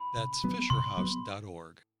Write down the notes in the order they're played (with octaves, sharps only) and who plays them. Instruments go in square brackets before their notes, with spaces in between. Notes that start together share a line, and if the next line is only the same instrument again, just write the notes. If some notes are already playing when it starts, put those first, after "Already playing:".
Already playing: [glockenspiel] B5
[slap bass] C3
F#3 B3
[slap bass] C3 [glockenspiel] C6
[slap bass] F#3 B3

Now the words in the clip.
That's FisherHouse.org